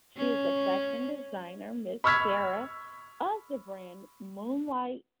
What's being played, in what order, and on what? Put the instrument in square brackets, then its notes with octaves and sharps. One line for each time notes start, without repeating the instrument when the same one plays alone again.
[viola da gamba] C#4
[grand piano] B5 C#6 E6 F6 G#6 B6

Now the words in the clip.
She is a fashion designer, Miss Kara of the brand Moonlight